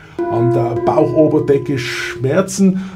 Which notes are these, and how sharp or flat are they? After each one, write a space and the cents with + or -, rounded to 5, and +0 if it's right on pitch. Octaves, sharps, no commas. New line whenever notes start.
F4 -15
F4 +20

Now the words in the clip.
an der Bauchoberdecke Schmerzen.